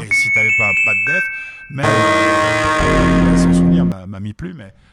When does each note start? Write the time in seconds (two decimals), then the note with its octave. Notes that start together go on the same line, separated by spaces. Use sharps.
0.11 C#7
0.36 D7
0.49 E7
0.61 E7
0.77 E7
1.07 G6
1.83 A2 D#3
2.79 F#1 F2